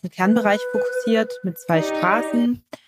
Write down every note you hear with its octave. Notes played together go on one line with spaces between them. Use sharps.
B4
D#4 G4 D5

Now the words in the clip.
den Kernbereich fokussiert mit zwei Straßen,